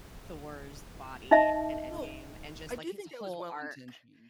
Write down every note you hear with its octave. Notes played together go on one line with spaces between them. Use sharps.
D#4 D#5 E5 A5